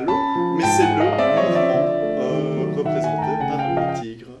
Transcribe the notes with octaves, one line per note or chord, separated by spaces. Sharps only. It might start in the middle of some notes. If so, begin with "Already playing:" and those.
C#4 A5 B5
F3
G#2 G5 A5
F#5 G#5
G#3
D#5 F5
D#5
C4 D5 E5
C#5 D#5
F3
D5 E5
D3
A3
D#3
F#3
D#3 E5 F#5
F#5 G#5
A3
A#5
G5 A5
C#3 F#5 G#5
F5 G5
F3
D#5 F5
G5